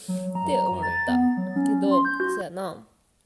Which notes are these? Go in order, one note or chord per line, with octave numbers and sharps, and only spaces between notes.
F#3
A#5
A6
B3
F#3
C#4
C6
G6
F#4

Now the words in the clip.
て思った。けどそやな。